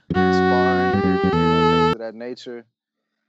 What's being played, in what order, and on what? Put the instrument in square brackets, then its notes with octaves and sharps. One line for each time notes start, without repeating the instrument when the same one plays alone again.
[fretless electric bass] E2
[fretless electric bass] F#2 [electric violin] F#4
[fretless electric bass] G2 [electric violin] G4
[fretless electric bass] F#2
F#2
[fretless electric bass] E2 [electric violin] A4